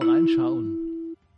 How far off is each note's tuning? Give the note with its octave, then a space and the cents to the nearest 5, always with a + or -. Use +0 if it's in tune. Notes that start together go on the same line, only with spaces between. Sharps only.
E4 +0